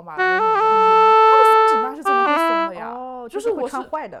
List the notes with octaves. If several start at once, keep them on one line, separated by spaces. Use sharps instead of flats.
F#4
A4
G4
A4
G4
D4
E4